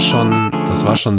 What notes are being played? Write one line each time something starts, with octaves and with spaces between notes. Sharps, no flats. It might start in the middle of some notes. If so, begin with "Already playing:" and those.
Already playing: D3 F3 A3 C#4
B4
A4
D3 F3 A3 C#4 G#4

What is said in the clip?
schon, das war schon